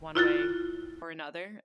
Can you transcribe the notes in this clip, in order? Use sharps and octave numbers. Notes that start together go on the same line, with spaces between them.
E4 F4 F#6 A6